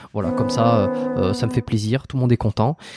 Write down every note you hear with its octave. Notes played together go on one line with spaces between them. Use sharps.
D#3 B3 C#4 C5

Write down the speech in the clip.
Voilà, comme ça, euh, euh, ça me fait plaisir, tout le monde est content.